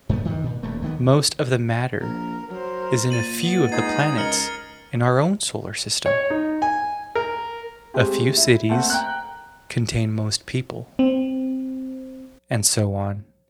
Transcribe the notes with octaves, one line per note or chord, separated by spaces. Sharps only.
G2 A3 B3
G2 D#3
A#2
D#1 D#2 A3
D2 D#3 A#3 B3
A#1 A#4
F#3 A#4 C5
A#2 A6 D#7 F#7
B3 F#7
G#3 D#4 G#6 C7
C#2 A#4 F6 C#7 F#7
C#5
D#4
G#5
A#4
G#3 A3 C4 G4
E4
A3 A#3 C4 A4 F#5
G5 A#5 F#6
C4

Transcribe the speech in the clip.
Most of the matter is in a few of the planets in our own solar system. A few cities contain most people, and so on